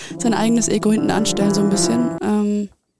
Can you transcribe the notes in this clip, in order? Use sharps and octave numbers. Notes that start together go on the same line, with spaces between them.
E3
F3
E3
D3
G3
F3
E3
F3
E3